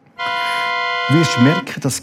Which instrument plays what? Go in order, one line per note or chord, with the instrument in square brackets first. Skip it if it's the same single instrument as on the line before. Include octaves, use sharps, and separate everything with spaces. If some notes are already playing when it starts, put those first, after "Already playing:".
[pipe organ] B4 F5 C6